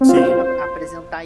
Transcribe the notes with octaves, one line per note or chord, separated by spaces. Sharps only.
C4
F4
C5